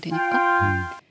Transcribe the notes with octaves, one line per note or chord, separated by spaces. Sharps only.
F4 G5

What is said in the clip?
되니까 음.